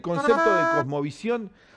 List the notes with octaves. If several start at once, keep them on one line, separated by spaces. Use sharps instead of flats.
C#4
D4
C#4
E4